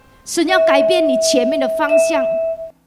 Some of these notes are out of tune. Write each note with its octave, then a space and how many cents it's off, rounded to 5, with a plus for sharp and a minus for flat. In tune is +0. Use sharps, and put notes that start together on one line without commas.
E5 -30
E5 -10